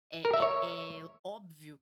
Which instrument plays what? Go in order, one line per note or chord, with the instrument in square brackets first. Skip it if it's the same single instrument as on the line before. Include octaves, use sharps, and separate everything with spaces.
[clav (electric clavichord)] A#4
E5
C#5